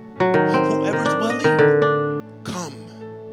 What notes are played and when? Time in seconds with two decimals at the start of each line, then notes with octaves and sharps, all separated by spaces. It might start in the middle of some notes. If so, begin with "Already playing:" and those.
0.20 F#3
0.34 D#3
0.54 C4
0.93 D#3
1.06 D4
1.30 D#5
1.44 D#3
1.59 D3
1.82 D4